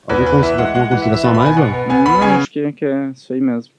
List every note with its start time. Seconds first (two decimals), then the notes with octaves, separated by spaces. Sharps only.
0.09 E2 B4
0.26 E2 B4
0.43 E3 E5
0.58 G#3 F#5
0.75 G#3 F#5
0.91 E3 F#5
1.02 E5
1.08 E3
1.14 E5
1.24 B2 B4
1.35 B5
1.40 B3
1.46 G#5
1.57 B2 F#5
1.73 B3
1.90 B3 G#5
2.06 B3 B5
2.22 C#3 G#5